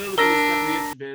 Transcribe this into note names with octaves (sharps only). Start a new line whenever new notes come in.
D4 A#4 A#5 E6 A#6